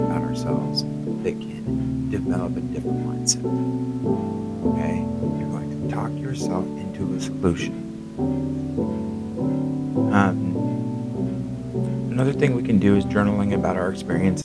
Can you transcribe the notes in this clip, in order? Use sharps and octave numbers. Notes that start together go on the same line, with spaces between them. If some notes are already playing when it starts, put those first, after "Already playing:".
Already playing: C2 B2 A3 D4 A4
D3 F#3 A3
F#3 A3 E4
D2 C3 E3
C2 B2 F#3 B3
B2 A3 D4 F#4
B2 F#3 C4 F#4 A4
G2 E3 A3 E4 G4
E2 B2 A3
F#2 D3 A3 E4
F#2 D3 F#3
F#3 A3 D4 A4
F#2 D3 G3 C4
F#2 E3 A3 E4
E2 D3 F#3 C4 G4
G2 F#3 A3 E4 B4
D3 F#3 C4 F#4 B4
A2 F#3 C4 E4 B4
B2 F#3 A3 D4
C2 B2 F#3
C2 C3 F#3 A3
C2 C3 F#3 C4 G4
E2 B2 G3 C4 G4
E3 G3 B3 F#4 C5
D3 F#3 B3 E4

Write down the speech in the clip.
about ourselves that can develop a different mindset. Okay? You're going to talk yourself into a solution. Um, another thing we can do is journaling about our experience